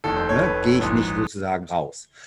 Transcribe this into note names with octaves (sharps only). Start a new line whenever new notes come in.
F1 D#2 D#3 A4
C5
C#5
B4
A#1 G#2 E3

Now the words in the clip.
ne, gehe ich nicht sozusagen raus.